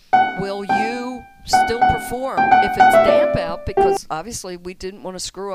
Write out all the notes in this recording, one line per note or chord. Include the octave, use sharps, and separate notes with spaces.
F#5
G5
F#5
F#5
G5
F#5
F#5
E5
D5
G4